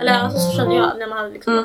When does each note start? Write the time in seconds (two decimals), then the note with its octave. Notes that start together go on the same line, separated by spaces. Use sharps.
0.06 G3
0.22 G#2
0.36 F3
0.52 A#2
0.65 F4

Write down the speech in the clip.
eller alltså så kände jag när man hade liksom, Mm.